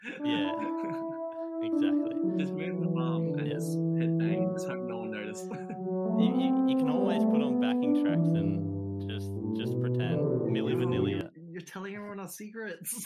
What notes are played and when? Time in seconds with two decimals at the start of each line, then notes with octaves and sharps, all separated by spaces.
0.19 D4
0.44 E4
1.72 D4
1.98 E4
2.23 F#3
2.74 E3
3.26 D3
3.50 E3
4.27 F#3
5.80 F#3
6.05 A3
6.20 B3
6.31 C4
6.82 B3
6.96 G3
7.07 A3
7.33 B3
7.83 D4
8.09 E3
8.35 G2
9.36 A2
9.61 B2
10.03 E3
10.12 D3
10.21 C3
10.29 B2
10.39 A2
10.64 B2
10.90 G2